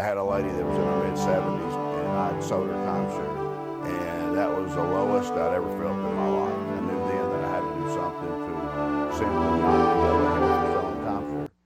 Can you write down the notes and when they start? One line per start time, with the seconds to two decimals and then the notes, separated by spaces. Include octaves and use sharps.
0.25 D2 A3
0.37 G3
0.50 E3
0.62 G3
0.69 D3
1.14 D3 G3
1.28 E3
1.36 G3
1.58 D3 B3
1.79 A3
2.02 G2 G3
2.24 E3
2.46 G2 G3
2.68 B3
2.90 D3 G3
3.12 E4
3.34 D3 G4
3.50 G4
3.56 E4
3.78 D3 D4
4.22 D3
4.66 D3 D4
4.89 D4
4.97 B3
5.11 D3
5.26 B3
5.55 G2
5.84 G3
5.99 G2 A3
6.14 G3
6.43 E3 A3
6.61 E3
6.70 G3
6.79 A3
6.87 G2 B3
7.31 D3 E4
7.76 D3 E4
8.11 E4
8.19 D3 D4
8.53 E4
8.64 D2 D4
9.08 E2 E4
9.30 G4
9.37 E4
9.53 D3
9.67 G4
9.96 E2 E4
10.18 D4
10.41 D3 G4
10.63 G4
10.84 D2
11.29 D3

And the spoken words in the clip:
had a lady that was in her mid 70s, and I'd sold her timeshare, and that was the lowest I'd ever felt in my life. I knew then that I had to do something to simply not to go to hell for selling timeshare.